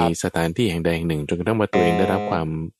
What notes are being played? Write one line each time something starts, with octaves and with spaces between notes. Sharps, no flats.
G#2